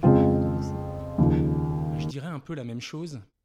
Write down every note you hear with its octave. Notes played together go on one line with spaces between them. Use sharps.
F2 C#3 G#3 C4 F4
D#2 C#3 F3